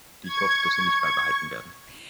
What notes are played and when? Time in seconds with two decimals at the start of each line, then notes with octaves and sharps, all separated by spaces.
0.23 C#6 G#6